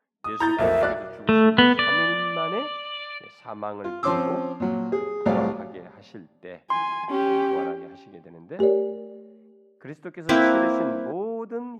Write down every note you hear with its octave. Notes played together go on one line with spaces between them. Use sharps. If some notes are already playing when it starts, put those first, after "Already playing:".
D#6
E4 A#5 G6 A6
B1 F2 A#4 E5
B1 D5 F#6
A3
B3
D5
F4
F3 C4 C#4 C6 D6 E6
A#2 F#3
G#4
C2 A2 F#3 D5 F5
G#5 C6
C#4 G4
A3 G4 A#4 C#5 D5
A#3 C4 E4 B4